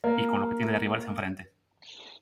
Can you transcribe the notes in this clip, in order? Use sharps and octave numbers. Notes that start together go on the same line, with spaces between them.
A#3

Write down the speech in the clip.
y con lo que tiene de rivalse enfrente.